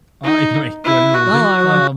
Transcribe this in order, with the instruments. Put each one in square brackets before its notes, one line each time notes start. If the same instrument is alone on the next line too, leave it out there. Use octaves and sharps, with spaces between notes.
[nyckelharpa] D#4
E4
F#4